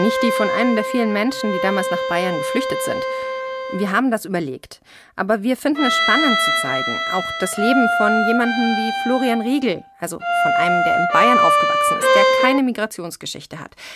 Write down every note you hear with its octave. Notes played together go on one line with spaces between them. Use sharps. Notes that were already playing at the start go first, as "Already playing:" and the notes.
Already playing: C5
C5
E5
E5
F5
G5
F5
D5
C5